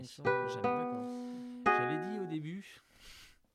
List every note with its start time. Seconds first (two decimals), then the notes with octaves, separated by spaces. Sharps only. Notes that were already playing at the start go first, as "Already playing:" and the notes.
0.25 G4 B4
0.64 B3
1.66 F#4 G#4 D#5